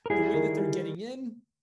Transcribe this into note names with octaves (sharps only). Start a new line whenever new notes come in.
A#4
G3 E4 G#4
D#3
G3